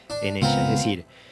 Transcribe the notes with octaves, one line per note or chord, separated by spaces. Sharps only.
D4
C#2 B3 C4 F4 A#4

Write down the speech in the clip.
en ella. Es decir,